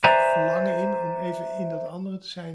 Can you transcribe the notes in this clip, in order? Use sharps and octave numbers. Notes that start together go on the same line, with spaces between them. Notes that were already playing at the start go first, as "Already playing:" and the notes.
B4 C5 D5 E5 G#5 A#5